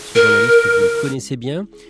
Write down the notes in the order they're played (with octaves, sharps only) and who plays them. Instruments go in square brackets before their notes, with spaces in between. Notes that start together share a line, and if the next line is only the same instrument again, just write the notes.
[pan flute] A#4